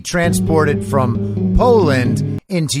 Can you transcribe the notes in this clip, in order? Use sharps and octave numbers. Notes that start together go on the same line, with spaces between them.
G#2 F#3
G3
G#2 G3
G#3
G#2 G3
F#3
G#2 G3
C4
D3 G#3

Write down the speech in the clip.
transported from Poland into